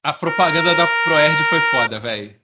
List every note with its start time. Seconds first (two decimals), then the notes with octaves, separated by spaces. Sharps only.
0.27 A#4